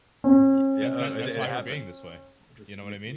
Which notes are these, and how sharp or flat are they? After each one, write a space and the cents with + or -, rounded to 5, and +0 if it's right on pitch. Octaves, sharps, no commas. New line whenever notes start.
C#4 -40